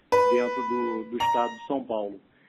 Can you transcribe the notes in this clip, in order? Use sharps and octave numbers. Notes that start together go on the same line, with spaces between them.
B4
A#5